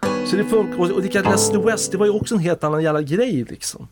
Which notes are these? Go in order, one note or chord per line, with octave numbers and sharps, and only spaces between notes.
D#3 G3 B3 B4 C#5 G#5
G#2 C#3 G3 G#4 A4 A5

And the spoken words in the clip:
Så det funkar. Och, och det Leslie West, det var ju också en helt annan jävla grej liksom.